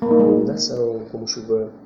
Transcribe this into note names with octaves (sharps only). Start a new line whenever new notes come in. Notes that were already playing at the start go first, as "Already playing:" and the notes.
A#3
D#4
G#3